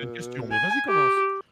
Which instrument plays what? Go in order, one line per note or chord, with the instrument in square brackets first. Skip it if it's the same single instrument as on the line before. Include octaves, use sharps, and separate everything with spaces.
[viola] G#5
G4